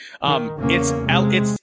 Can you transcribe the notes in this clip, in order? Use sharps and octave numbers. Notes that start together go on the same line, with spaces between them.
D#3
E2 C#3 A#3 C#4
C3 G#3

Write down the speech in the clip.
Um, it's it's